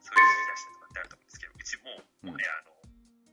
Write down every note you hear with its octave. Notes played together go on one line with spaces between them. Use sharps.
C6 A6 C#7